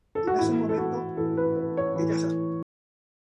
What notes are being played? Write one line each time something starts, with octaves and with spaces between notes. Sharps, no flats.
A4
F#4
A2 E3 E4
A4
F#4
A2 E3 A4
B4
B4
C#5
A2 E3